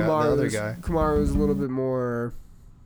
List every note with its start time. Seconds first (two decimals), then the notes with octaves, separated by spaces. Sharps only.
0.30 F3
0.87 F3
1.01 F#3
1.16 G3
1.26 G#3
1.35 G3